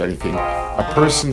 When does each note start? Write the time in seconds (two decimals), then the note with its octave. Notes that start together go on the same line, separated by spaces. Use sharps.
0.20 C3
0.32 B2 F4 G#4 C5 D#5 G5
0.80 F3
0.88 D#3
0.96 D3
1.02 C3